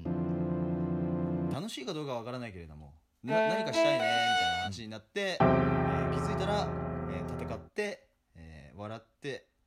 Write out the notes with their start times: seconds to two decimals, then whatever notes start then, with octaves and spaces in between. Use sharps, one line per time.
0.05 F2 D3 E3 F3 C4
3.29 A3
3.74 E4
4.02 F#5
5.40 E1 B1 C3 C5 E5 G5